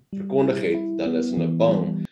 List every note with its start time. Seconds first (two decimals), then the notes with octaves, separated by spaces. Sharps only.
0.13 G3
0.43 E4
0.75 E4
1.06 B3
1.37 E3
1.68 G3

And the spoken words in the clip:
verkondig het, dan is hulle bang